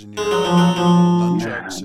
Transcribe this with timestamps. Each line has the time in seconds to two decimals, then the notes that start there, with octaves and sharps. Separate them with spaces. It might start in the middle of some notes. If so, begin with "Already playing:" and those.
0.17 G#3
0.31 F#3
0.45 F3
0.58 F#3
0.76 F3